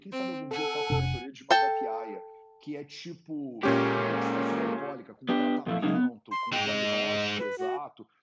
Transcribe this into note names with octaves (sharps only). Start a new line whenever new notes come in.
C4
A4 F#5 G#5
F1 C3 D4
A4 G5 A5
A#2 G#3 A#3 C#4 G4
B3 D4 G4
F2 A#2 F3 A3 E4
C#3 F#3 G#3 A#3 C#4 D#4
B3
C6
G#3 D#4 G5
D#5
B4
F#4